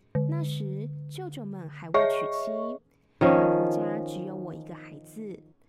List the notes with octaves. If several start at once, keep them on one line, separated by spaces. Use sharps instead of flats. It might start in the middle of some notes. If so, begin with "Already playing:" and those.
D3
G#4 C#5 D#5 E5 C#6
D#3 F3 C#4